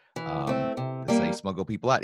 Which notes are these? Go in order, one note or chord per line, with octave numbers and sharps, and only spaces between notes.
E3
A3 C4
C3
G3 A#3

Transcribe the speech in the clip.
Um, this is how you smuggle people out.